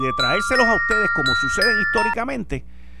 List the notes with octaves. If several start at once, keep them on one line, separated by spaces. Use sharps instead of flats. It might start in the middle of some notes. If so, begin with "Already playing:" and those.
Already playing: D6
F6
A#6
F6
F6
A6
A#5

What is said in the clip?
de traérselos a ustedes como suceden históricamente,